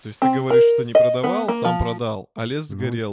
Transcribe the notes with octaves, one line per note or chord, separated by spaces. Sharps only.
C4
A#4
D#5
B3
A#3
F3